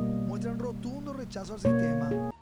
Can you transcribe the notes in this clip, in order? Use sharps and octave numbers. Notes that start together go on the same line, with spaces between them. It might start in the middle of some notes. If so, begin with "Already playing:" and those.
Already playing: B2 G3 A#3 D#5
B2 A#3 C#5
G#4